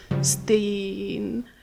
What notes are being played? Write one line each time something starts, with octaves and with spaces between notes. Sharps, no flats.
F#2 C#3 F3 G3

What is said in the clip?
στην...